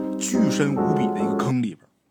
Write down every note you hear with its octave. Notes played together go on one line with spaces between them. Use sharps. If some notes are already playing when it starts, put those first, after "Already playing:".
Already playing: G3 C4 D#4
G3 C4 D#4
F3 G#3 C#4 F#4 A4
F3 G#3 C#4 F#4 A4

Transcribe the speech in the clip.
巨深无比的一个坑里边。